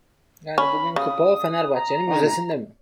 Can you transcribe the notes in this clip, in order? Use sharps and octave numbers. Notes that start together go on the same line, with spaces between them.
C#4 B5
C#3 D#6
A#5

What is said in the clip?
Yani bugün kupa Fenerbahçe'nin müzesinde mi?